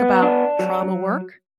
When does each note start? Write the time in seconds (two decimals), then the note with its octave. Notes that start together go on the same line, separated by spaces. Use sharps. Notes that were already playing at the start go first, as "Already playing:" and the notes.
Already playing: B3
0.22 D4
0.59 F#3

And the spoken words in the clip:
about trauma work.